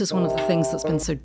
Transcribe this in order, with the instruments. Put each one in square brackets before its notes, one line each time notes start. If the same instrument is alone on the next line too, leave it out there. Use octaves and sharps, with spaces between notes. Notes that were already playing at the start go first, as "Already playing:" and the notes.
[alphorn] C3 [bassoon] D#3
[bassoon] D#3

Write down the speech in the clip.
is one of the things that's been so